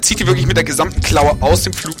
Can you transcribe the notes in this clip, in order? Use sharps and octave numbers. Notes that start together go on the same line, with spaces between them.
F#2
B2
C#3
B2
A2
F#2
E2
F#2
E2
F#2
G2
F#2